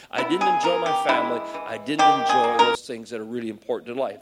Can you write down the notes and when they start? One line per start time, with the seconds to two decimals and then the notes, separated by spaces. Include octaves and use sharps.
0.18 B3 E4
0.41 G#4
0.63 E3 A#4
0.86 G4
1.09 G#3 E4
1.54 E3
1.99 D#3 G4
2.29 G#4
2.44 A#3
2.59 A#4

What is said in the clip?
I didn't enjoy my family. I didn't enjoy those things that are really important in life.